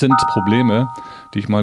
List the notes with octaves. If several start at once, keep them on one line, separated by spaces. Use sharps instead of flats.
G5 A#5 D#6 E6 F#6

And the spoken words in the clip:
sind Probleme, die ich mal